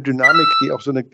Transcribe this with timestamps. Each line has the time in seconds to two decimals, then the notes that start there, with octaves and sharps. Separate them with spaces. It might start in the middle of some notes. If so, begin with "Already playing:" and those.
0.23 B6
0.28 F6
0.34 E6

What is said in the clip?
Dynamik, die auch so eine